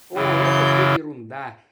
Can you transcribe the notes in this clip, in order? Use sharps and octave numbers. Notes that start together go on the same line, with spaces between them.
F#2 C#3 E3
G6